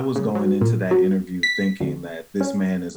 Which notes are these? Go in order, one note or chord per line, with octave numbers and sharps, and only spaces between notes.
C#3
F#3
A#2
F#3
B6
D2
C#4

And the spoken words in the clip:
was going into that interview thinking that this man is